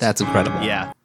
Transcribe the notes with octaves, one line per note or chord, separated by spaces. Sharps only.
C2 G#2 C#3 F3 G#3 C#4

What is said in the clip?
That's incredible. yeah,